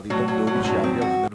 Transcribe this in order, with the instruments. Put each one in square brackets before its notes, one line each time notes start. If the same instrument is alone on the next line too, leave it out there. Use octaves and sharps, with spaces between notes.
[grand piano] A2 [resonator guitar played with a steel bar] F#3
[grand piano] A2 [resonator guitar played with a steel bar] F#3
[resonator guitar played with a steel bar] F#3
[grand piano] G#2
[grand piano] F#2 [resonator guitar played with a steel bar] F#3
[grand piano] E2
[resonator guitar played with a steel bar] C4
F#4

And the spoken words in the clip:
di top 12 abbia un Under